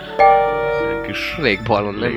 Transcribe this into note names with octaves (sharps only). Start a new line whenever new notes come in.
F#1 A#4 D5 D#5 G5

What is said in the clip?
Ilyen kis Légballon, nem?